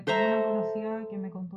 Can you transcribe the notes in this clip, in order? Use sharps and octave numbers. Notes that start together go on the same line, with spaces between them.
A4 C5 E5 A#5